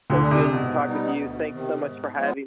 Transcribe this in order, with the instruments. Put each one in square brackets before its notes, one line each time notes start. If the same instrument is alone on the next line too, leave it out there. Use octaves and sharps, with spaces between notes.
[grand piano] D2 D3
[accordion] G3 D4 G#4
[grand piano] C3
[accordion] G#2 [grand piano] B2
[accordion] G3 B3 D#4
D2
C3 D#3
G#2
F3 G#3 B3